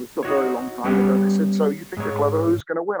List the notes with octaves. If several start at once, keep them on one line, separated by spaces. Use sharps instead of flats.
D#4 F#4 C#5
G3 B3 C#4 G4 C#5
G#2 C#5